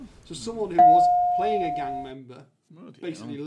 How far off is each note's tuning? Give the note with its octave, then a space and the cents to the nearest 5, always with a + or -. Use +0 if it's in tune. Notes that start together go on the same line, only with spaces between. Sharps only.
F5 +35